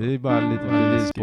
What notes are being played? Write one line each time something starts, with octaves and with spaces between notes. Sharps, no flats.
D4
D4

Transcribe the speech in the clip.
Det är bara lite bevis läskigt.